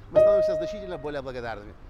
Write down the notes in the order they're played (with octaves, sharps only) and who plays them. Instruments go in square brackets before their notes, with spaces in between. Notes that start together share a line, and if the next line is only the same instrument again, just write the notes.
[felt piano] D#5